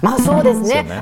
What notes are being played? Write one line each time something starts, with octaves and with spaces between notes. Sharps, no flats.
B3
E3
F3
B3
A3